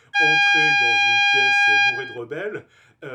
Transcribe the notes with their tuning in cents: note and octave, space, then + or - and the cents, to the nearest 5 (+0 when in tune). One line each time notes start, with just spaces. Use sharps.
G#5 -45